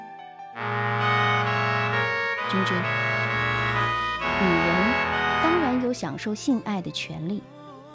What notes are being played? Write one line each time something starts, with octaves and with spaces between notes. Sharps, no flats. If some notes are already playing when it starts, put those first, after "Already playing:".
A#2 G#3
D#5 F#5
C#5 E5
A#4 C#5
A#2 G#3 B4 D#5
C#5 E5
C#5 E5
B4 D#5
E2 B2 G#3 C#5 E5
D#5 F#5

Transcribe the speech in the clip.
君君，女人当然有享受性爱的权利。